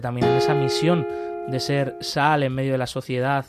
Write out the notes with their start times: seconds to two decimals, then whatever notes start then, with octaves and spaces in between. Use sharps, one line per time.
0.21 F4 G#4